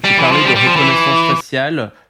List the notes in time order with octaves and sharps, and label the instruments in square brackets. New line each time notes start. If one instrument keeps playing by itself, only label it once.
[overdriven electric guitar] G3
E3
F3
G3
G3
F3
E3